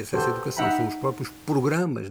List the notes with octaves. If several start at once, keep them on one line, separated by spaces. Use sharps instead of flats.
F#4 G4 A4 B4 C5
D#4 E5 F#5 G5 A#5 B5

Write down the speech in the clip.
acesso à educação, são os próprios programas